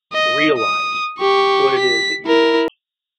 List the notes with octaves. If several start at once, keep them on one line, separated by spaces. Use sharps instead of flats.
D#5
D#6
G4 C#6
B6
E4 A#4